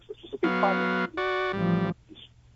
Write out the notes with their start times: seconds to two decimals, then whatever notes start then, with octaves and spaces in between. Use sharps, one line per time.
0.44 F#3 B3 F5
1.17 F#4 D5
1.53 A1 F3 G3